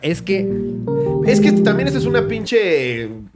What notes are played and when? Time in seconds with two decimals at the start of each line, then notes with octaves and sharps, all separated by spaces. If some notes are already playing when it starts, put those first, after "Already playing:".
0.13 A#1
0.31 G3
0.50 A#2
0.69 A#1
0.87 C#3 A#4
1.06 D#2 G4
1.26 G#3 G4
1.44 F3 G4
1.63 C#3
1.82 D#2
2.00 G2
2.19 A1